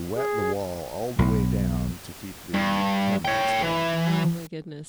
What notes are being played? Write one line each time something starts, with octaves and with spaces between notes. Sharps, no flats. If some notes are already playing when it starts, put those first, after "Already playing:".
G#4
B1
G2
C#5 G5
E3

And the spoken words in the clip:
wet the wall all the way down to keep the termites going. oh my goodness.